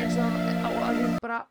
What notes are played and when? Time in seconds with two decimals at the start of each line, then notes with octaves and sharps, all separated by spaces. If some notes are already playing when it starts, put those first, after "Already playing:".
Already playing: F3 A#3 D4 E5 F5
0.15 E5
0.44 D#5